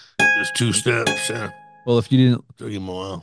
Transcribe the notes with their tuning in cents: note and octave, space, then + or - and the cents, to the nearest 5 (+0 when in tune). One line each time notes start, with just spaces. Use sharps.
G#5 -10
G#5 +5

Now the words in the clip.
just two steps. Yeah. Well, if you didn't, took him a while.